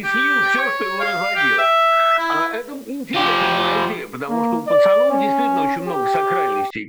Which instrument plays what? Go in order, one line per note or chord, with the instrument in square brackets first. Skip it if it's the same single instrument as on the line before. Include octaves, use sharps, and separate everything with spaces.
[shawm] G4
C#5
F5
G4
E5
E4
[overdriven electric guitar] F3 G4
[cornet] A#3
D5
C#4
G4